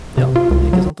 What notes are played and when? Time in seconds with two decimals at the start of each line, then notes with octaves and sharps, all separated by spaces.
0.17 C3
0.36 F4
0.51 C#2
0.73 F#3